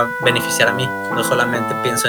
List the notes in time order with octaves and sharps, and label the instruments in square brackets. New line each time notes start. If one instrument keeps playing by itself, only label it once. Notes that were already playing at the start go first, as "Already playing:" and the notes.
Already playing: [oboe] B4
[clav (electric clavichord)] E3 A3 C4
G2
E3 A3 C4
[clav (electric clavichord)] A2 [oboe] A4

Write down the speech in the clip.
a beneficiar a mí, no solamente pienso